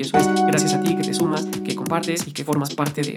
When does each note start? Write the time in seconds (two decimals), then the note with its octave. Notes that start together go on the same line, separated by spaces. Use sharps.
0.14 G3 D#4 F#4 F#5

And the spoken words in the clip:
eso es gracias a ti que te sumas, que compartes y que formas parte de